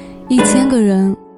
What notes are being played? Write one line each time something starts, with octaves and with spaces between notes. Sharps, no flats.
A2 G#3 D4 B4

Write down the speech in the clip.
一千个人